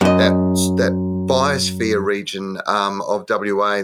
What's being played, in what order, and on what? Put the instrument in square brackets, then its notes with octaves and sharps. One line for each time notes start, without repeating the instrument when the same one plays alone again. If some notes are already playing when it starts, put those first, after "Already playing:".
[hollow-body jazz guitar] F#2 D#5